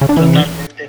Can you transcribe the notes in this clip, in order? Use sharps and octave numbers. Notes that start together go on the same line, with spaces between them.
C#3
D4
E3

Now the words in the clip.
Totalmente.